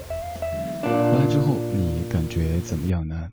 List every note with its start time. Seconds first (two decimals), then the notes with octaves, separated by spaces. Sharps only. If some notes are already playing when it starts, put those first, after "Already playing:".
0.83 A#2 D4